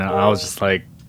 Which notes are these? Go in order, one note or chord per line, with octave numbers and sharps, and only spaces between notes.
G4 A#4 D#5 G5